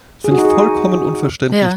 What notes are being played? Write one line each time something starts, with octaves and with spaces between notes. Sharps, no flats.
G#4
F#4
D#4
G#4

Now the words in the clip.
Das finde ich vollkommen unverständlich, ja.